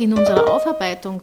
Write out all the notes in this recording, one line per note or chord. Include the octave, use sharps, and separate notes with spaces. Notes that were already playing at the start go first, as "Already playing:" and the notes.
D5
D#5
A#4
D#5